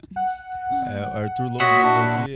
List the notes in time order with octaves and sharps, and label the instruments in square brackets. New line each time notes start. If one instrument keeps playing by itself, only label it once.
[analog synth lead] F#5
[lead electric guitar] A#2 F#5 [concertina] F#4 [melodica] C#5 D#5 E5 [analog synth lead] B6
[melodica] D4 E4